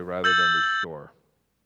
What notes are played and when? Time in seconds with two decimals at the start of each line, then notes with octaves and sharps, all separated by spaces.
0.24 E6 G6 A6 F#7